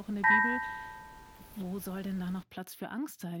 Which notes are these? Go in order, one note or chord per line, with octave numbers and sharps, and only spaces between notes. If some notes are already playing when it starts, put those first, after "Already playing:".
A5 B5 G6 A#6 B6